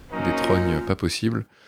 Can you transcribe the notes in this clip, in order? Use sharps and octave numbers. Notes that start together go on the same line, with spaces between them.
F#3 A#3 C4 C#4 D#4 A#4
F4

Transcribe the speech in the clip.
des trognes pas possibles.